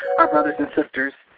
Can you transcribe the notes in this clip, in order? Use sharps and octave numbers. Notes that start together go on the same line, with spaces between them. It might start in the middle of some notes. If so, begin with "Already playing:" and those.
B4 C#5 F#5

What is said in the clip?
our brothers and sisters.